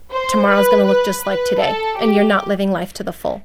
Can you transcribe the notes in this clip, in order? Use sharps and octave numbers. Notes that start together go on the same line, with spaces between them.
C5
B4
B4
B4
A4
G4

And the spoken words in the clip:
tomorrow's going to look just like today, and you're not living life to the full.